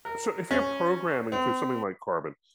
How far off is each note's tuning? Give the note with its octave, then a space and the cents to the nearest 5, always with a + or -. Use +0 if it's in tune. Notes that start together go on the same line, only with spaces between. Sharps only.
A#4 -20
C#4 -5
C4 -35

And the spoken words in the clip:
so if you're programming through something like Carbon,